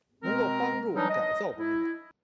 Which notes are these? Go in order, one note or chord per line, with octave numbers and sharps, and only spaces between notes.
B2 G#3 C4 A#4
E3 F#3 G3 D4 D#4
D#5
E4